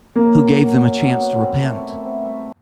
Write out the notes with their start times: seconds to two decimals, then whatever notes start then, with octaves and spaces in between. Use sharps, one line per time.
0.15 C#3 A#3
0.36 F#2
0.57 F#3
0.78 F#3
0.99 B2
1.20 B3
1.41 C4
1.62 A3
1.82 E4
2.04 C4
2.25 G3